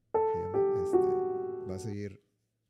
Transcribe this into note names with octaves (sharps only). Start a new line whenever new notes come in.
A4
G4
F#4